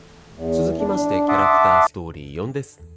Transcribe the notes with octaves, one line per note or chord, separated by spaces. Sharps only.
E2
D4
E5 F#5 A5 C6 D6 D#6